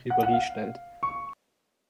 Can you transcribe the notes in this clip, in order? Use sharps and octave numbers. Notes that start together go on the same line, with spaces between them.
F#5
F#5
F5
C#6